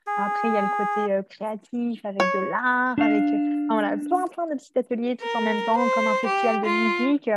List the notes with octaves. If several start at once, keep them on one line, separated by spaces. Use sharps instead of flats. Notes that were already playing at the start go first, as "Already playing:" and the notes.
G#4
C#5
D4 F5
A#4
C5
G4
F4